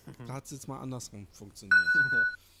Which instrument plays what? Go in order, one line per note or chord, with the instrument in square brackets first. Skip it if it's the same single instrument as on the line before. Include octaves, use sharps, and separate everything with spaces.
[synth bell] F#6